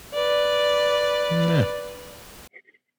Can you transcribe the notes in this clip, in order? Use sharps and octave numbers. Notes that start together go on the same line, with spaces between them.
B4 D5